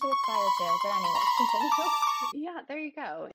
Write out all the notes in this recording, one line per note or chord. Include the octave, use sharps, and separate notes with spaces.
C#6
C#6
C6
B5
B5
C6
C#6
C6
C#6
B5
A#5
C6
B5
B5
A#5
A5
D6
D6
C#6